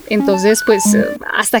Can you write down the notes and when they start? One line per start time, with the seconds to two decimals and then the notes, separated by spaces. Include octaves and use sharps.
0.19 C#4
0.34 A5
0.50 F#6
0.71 A5
0.85 G#3
1.02 D5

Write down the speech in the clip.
Entonces, pues, ¿hasta